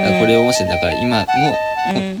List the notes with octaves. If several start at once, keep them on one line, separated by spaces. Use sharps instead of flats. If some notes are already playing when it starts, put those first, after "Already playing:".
Already playing: D#5 G5
A5
A5
G5
G5
A5
A5
F#5 A5
G5
A5
D#5
F#5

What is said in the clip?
これをもしだから今も、うん。